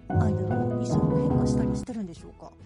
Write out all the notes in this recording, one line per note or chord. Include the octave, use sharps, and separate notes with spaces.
G#2 D#3 F#3 F#5
A#2 G#3 B3 F#5
D#5
D#2 C#3 E3 G#3 B3 D#5
B4
C#2 B2 G#3 B3